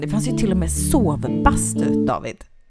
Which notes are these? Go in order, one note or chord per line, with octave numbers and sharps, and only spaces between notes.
D3
A3 E4
D2
D3 F#3
A2
E3 A3 D4 A4
A2
A3 D4 A4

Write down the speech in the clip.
Det fanns ju till och med sovbastu, David.